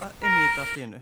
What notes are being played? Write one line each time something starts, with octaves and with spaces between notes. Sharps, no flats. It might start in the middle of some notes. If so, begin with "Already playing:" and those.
A#4